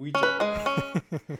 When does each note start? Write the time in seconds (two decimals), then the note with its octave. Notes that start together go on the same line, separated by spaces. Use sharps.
0.15 C#4
0.23 B4
0.40 G#3 G#4
0.66 C#4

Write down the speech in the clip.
Ouija-Board.